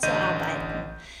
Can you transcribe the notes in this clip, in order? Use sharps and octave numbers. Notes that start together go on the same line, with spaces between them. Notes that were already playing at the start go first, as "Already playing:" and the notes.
A1 D3 D#5 G6 D#7